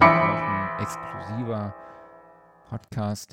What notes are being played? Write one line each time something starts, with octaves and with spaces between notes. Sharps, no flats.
A#1 E3 E5 B5 D6 C#7